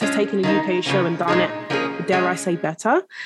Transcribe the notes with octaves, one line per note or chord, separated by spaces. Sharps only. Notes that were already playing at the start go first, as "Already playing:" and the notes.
F3 G#3 C#4
D#3 A#3 D#4
C#3 F3 A#3 C#4
A#2 G#3 D#4 G#4
F3 A#3 C#4 G#4
G#3 C#4 G#4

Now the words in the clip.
has taken a UK show and done it dare I say better.